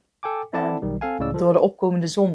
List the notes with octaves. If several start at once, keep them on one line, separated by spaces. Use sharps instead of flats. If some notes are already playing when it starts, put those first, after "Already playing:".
A4 G5 G#5 D6
C4 E4 A4 D5 F#5 A5
B1 D#3 G3
C4 A4 F5 G#5
C#2 A2 C#3 G#3 D5 E6
F3 A4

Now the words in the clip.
uh, door de opkomende zon.